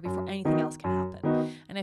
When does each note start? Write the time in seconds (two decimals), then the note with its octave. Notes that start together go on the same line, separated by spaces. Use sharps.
0.05 F#2
0.45 D#3 B3 D#4 F#4
0.84 F#2
1.23 D#3 B3 D#4 F#4